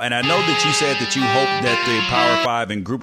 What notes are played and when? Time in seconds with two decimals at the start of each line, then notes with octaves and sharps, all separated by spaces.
0.23 D3 G#4
0.40 D3
0.50 E3
0.55 F3
0.70 G3
1.19 G4
1.66 G3 F4
1.82 A3
1.99 F#3
2.14 F#3 E4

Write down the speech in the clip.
And I know that you said that you hoped that the Power Five and Group